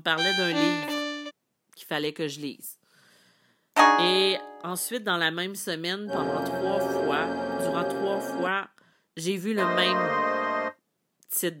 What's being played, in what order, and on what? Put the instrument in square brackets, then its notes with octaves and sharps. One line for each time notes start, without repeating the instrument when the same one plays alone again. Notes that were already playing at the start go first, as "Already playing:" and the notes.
[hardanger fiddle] G5
D4
D5
[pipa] D4 D#4 F#4 G#4
[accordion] F2 C3 F#3 A#3 C#4 G6
G2 A3 A#3 C5 D#5 C6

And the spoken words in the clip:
parlait d'un livre qu'il fallait que je lise. Et ensuite, dans la même semaine, pendant trois fois, durant trois fois, j'ai vu le même titre